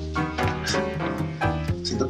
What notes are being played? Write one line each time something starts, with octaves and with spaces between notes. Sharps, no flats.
D#3 B3 C#6 F6
C#2 B2 B3 G4 C#5 F#5
F#3 G3 A3 C#4
A2 C3 E3 F3
B3 D4 E4 G5 G#5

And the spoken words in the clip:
Siento